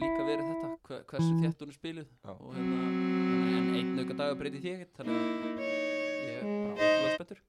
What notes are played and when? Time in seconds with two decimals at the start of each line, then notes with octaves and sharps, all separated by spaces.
0.02 E4
1.19 E3
2.53 F#3 C4
5.03 A#3 D#4 E4
5.58 D#4 C#5
6.38 G#3
6.78 D#4 C5 D#5